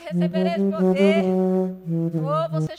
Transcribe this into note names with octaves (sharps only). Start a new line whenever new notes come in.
F3
F#3
G3
F#3
G3
G3
F#3
E3
E3
D#3
D#3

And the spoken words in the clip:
recebereis poder. Ou oh, vocês